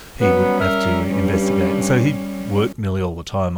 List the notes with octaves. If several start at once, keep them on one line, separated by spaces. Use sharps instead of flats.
F#3 G3 B3 C#4
A#4 E5
G2